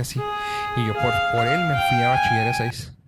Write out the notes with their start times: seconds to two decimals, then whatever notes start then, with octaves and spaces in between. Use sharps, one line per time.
0.19 G#4
0.96 F5
1.36 F5
1.74 G5
2.14 G#5